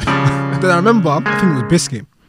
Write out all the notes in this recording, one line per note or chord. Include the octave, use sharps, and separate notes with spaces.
C#3 F3 G3 D5
G#3 A#3 G#5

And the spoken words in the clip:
shit. then I remember, I think it was Biscuit.